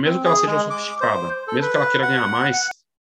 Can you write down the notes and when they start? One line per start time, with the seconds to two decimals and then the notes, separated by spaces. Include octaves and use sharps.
0.05 C4
0.24 G#4
0.47 G#3
0.70 D6
1.01 C5
1.48 A4
1.62 B4
2.03 F#5
2.53 F#5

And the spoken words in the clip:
mesmo que ela seja sofisticada. Mesmo que ela queira ganhar mais,